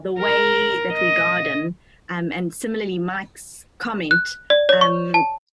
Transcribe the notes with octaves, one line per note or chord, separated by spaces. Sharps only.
A#4
D#5
F#6
D5
C#5
C#6
A5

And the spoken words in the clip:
the way that we garden, um, and similarly Mike's comment um,